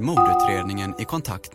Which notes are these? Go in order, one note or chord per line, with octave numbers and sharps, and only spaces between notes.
F4 F#5 G5 D#6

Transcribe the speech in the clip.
mordutredningen i kontakt